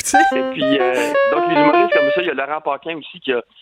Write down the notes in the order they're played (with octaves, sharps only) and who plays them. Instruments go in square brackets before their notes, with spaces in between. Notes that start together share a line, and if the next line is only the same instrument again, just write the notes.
[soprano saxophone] G5
C4
D#5
F#4
D4
C#5
F4
D4
F4
D5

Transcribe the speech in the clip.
Et puis, euh, donc les humoristes comme ça, il y a Laurent Paquin aussi qui a